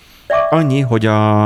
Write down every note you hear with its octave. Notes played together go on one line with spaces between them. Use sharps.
D5 E5 G5 C#6 D6